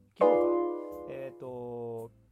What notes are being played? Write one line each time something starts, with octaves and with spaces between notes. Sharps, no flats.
D#4 F4 G#4 B4 D5 C6